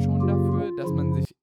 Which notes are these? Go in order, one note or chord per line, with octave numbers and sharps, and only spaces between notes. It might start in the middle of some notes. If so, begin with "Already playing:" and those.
Already playing: F#2 C#3 F#3 A#3
F4 G4
F4
F#2 C#3 F3 E4